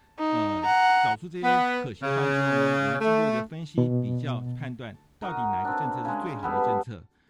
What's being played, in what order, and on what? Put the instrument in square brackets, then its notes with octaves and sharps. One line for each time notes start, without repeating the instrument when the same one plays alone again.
[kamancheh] D#4
F#5 A#5
[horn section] B3
C#3
A3
[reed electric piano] B2
[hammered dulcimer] D#4 F#4 A#4 D#5
C4 D4
C#3 G#3
G3 B3 A4